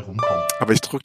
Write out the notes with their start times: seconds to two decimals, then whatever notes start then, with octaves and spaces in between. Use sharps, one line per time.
0.19 D6
0.23 D5
0.27 E5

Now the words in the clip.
rumkommen. Aber ich drücke